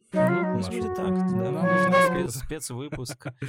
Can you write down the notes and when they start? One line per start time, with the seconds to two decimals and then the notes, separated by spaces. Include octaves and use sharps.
0.13 F#3 D#4
0.28 F#3 F4
0.43 D#4
0.72 F#4
1.02 F#3
1.61 F3 C#5
1.90 C#5
2.05 C5